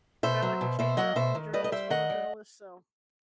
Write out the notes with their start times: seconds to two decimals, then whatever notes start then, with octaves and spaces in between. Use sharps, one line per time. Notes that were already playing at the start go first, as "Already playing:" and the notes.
0.23 B2 C5 E5
0.42 F#3
0.61 B2
0.79 B2 C5 E5
0.97 F#3 D#5 F#5
1.16 B2 C5 E5
1.35 D#3
1.53 G3 B4 D#5
1.64 D#5
1.72 G3 C5 E5
1.90 D#3 D#5 F#5
2.10 G3